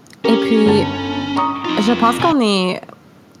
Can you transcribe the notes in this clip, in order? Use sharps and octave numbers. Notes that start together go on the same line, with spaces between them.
C#4 G4 A#4
G1 A5
A#5 C#6 D#6
C4 D#4 F4
C2 G#5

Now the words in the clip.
Et puis, je pense qu'on est